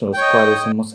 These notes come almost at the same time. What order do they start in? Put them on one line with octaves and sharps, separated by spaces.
G5 C#5 D#5